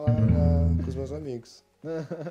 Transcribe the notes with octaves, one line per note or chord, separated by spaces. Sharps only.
A#2
A2
E2